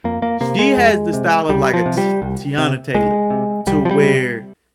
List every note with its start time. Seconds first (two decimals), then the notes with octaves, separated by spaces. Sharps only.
0.04 F2 A#3
0.22 A#3
0.41 C3 A#3
0.59 G#3
0.77 F2
1.13 C3
1.49 C2 G3
1.74 F3
1.86 C3
1.98 G3
2.22 C2
2.58 C3
2.94 C2 G#3
3.30 C3
3.67 C2 G3
3.85 F3
3.91 G3
4.03 C3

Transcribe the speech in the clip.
she has the style of like a T- Teyana Taylor, to where